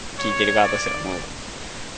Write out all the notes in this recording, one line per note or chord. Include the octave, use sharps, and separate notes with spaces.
C#5
D5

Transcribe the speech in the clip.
聞いてる側としてはもう。